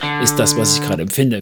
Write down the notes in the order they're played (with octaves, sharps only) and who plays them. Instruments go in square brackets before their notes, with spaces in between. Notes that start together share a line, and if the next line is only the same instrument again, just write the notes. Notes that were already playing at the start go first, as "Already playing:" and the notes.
[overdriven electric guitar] D3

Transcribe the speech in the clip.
ist das, was ich gerade empfinde.